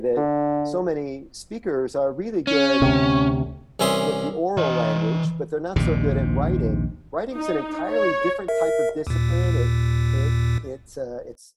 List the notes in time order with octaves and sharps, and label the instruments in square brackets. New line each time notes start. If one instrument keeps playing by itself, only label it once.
[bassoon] D3
[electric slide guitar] C#4
[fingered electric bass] D2 C3
[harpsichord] C2 E3 C#4 E5 C6 D#6
[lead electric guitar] E3 D#5
[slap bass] A#1 D#2 G#2 C3
[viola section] D#4
C#5
[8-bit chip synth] A#4 E5
D#2 A#2